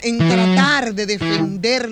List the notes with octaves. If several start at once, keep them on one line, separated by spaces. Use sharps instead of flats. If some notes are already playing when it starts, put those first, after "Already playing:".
E3
F#3
E3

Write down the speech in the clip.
en tratar de defender